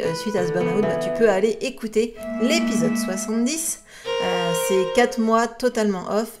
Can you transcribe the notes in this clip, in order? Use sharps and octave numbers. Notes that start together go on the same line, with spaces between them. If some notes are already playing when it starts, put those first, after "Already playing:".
B4
D3
B3
E3
G#3 A#3 E5
A#4 C5